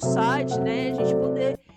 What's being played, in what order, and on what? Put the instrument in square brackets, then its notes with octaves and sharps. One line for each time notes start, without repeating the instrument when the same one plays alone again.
[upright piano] C3 F#3 A3 C4 E5
C3 F#3 A3 C4 F#5
C3 F#3 A3 C4 D5